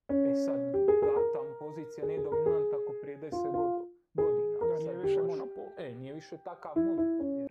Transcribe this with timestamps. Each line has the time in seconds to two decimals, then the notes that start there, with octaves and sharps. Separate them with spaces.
0.09 C#4
0.74 G4
0.88 G#4
1.02 G#4
1.16 A#4
2.02 G#4
2.17 G#4
2.32 A#4
2.46 G#4
3.32 F4
3.54 F4
4.18 G#4
4.61 A#4
5.04 G4
6.76 E4
6.98 E4
7.20 C#4